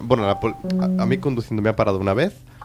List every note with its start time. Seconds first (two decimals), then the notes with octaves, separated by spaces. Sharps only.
0.20 G5
0.64 F#3
1.10 B2